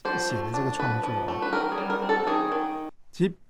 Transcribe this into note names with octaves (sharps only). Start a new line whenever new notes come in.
F3 C5
A3
D4
F3 B4
F3
A3
B4
D#3 A#4
G#4
G3
A#4
C4
A4
D#3 G#4
D#3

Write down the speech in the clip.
写的这个创作啊。其实